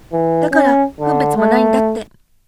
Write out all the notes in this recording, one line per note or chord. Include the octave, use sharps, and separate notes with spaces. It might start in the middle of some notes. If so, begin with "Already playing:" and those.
E3
C#4
D3
A3